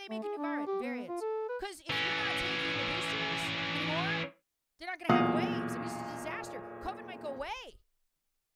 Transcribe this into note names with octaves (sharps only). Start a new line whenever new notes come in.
A3
G#4
D4
G4
B3
F4
A4
B4
E3 C#4
B1 E2 A#2 F5 F#5 D#6